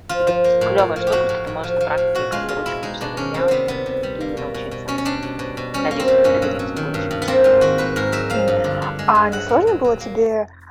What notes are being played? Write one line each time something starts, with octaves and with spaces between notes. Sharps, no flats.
F3 F4
F3
A#3
A2
A2
F3
G4
A2 F#4
A2
A2
F3
F3
A2
B2 F#4
G#3 F4
B2 F4
B2 E4
G#3 D#4
B2 D4
D#3 C#4
G3 C4
C3 B3 C4
C3 B3
C3
G3
A#3
B2
B2
B2
B2 C#4
C#4
G3 D4
B2
B2
B2
G3 C#4
A#3
C4
B2
G2 C#4
F#3
F#3
D#3
G2
G2
B3
A#3 C4
G#2 F4
D#3 F#4
G#2 B4
G#2 A#4
F#3 E5
F3 F5
G2
D3
G2
G#3
G2
F#3 F#5
A#2
F#3
F#3
A#3